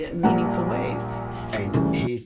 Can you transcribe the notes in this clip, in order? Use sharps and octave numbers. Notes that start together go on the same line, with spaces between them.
A#1 A#2 G3 F#5 A#5
D2 C#3 E3 G3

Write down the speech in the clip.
it in meaningful ways. And here's